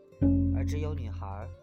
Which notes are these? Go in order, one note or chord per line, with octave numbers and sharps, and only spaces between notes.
F1 C#4